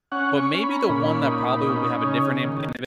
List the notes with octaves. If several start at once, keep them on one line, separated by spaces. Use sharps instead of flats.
C#4 F#5
C#6
C#4
B5
A#5
B5
A#2
D#4
C#4
C#3
D#3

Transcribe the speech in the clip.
but maybe the one that probably will have a different name by the end of